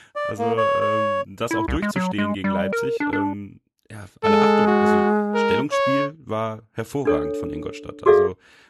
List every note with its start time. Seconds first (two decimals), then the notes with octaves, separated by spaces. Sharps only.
0.16 D5
0.38 A#3
0.57 C#5
0.81 C#5
1.51 E4
1.68 C2
1.82 G#3
1.96 F#3
2.18 G#3
2.44 G3
2.73 A#4
3.00 D4
3.13 D4
4.24 G#3 A4
4.67 F#4
5.34 A#4
5.72 C#5
7.05 D4 A4 C#5
8.06 F#4 G#4 A4 D5 E5 F5